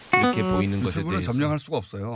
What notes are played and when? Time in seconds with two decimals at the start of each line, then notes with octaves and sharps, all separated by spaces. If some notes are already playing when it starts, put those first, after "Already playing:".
0.13 F#4
0.23 B3
0.33 F#3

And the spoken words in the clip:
이렇게 보이는 것에 대해서 점령할 수가 없어요.